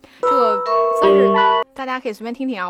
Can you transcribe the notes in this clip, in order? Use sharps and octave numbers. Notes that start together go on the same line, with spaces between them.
B4 A#5 E6
A#4 E5 C#6
G3
A5 B5 F#6